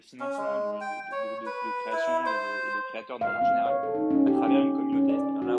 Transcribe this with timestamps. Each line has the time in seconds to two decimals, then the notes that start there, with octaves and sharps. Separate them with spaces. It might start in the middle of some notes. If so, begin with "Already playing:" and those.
0.20 C#4
0.37 G#3
0.81 G5
1.12 C#5
1.46 B4
1.92 E4
2.26 C5
3.21 F5
3.41 C4
3.66 C#5
3.83 A4
3.95 D#4
4.11 C#4
4.27 G4
4.48 C#4
4.93 C#4
5.09 D5
5.42 F#4